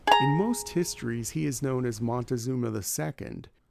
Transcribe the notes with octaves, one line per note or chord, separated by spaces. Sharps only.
G#4 A#5